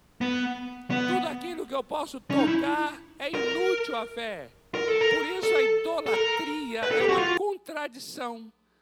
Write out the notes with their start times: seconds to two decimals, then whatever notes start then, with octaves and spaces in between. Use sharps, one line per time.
0.21 B3
0.90 B3
2.31 C#4
2.39 D#4
2.47 E4
3.35 A#4
4.75 A#4
4.88 A4
5.01 A#4
5.43 A4
6.06 A4
6.14 A#4
6.83 B4
6.91 A4
7.00 G4
7.09 F#4
7.18 F4